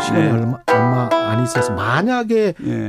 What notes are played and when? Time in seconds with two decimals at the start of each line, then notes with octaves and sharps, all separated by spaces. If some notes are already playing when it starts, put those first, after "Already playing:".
Already playing: D3 G3 F4
0.68 E3 G3 B3 G4
1.11 E4
1.55 B2 B3